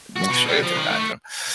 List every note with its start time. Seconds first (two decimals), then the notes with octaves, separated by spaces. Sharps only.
0.16 F#4
0.30 B2
0.48 G3
0.63 F3
0.78 D#3
0.90 A3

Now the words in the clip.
Walked straight to the bathroom.